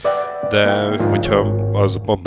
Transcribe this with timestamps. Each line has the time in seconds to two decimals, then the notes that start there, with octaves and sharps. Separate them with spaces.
0.04 B4 D5 E5 F#5 G5
0.65 A#3 E4 G5
1.00 G#2 D#3 F3 F4
1.25 G#1 C#5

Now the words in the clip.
De hogyha az, abban